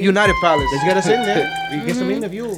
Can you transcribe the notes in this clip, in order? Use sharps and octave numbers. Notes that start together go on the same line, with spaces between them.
C6
B5
G#5
F#5
G5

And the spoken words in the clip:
United Palace. Let's get us in there. We get some interviews.